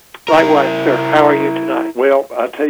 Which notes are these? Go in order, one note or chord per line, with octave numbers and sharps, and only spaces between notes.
E4 A#4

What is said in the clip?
Likewise, sir. How are you tonight? Well, I tell